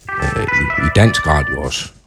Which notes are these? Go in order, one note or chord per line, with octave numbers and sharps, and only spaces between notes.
G4
A4
B4
E5
D5
D5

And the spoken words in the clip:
øh, i, i dansk radio også.